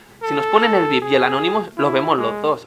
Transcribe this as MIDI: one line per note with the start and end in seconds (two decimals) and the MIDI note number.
0.22 0.99 69
1.02 1.62 68
1.77 2.16 64
2.17 2.48 56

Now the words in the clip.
si nos ponen el VIP y el Anónimos, lo vemos los dos.